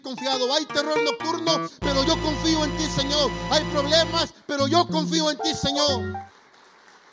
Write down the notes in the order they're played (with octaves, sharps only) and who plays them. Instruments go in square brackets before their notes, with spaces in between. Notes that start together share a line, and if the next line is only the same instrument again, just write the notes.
[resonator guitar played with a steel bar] A5
G#4
A#3
A#4
A#2
E3
[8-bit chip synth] A1 F3 B5
[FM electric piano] A2
F3
A4 F5 G5
C#5 A5 C6
F#2 G#3 F#4 F6 A#6
G5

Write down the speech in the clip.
confiado. Hay terror nocturno, pero yo confío en ti, Señor. Hay problemas, pero yo confío en ti, Señor